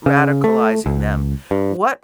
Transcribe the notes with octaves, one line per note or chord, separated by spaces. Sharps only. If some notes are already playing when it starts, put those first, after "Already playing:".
C#3
A3
C#2
G2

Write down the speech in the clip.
radicalizing them? What